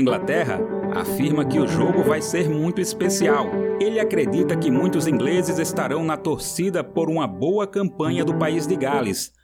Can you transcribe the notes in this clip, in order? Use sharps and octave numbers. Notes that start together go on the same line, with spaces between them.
F#3
G3
A3
G3
A3
G3
G3
A3
G3
E3
D3
C3
G3
F#3
E3
F#3
G3
A3
G3
G3
A3
G3
A3
A3
G3
D3
E3
F#3
E3
F#3
G3
F#3
F#3
G3
G3
C3
D3
E3
A3